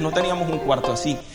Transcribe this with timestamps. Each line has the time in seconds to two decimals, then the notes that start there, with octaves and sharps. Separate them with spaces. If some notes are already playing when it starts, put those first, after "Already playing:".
Already playing: D4 G4
0.13 F4
0.21 C5
0.37 F4
0.53 A#4
0.60 G4
0.84 F4 C5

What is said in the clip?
no teníamos un cuarto así,